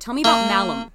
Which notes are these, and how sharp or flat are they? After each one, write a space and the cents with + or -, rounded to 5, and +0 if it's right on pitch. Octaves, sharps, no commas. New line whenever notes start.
A#3 -30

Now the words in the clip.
Tell me about Malum.